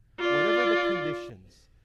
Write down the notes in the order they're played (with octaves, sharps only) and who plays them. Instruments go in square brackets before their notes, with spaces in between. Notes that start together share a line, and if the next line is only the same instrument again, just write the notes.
[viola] F4 D5